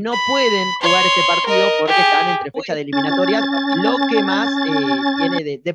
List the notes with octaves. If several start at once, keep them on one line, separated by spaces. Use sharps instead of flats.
B5
C#5 C6
A#4 D#5
G4 G#4
C#4 A6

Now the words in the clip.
no pueden jugar este partido porque están entre fechas de eliminatorias, lo que más tiene de, de,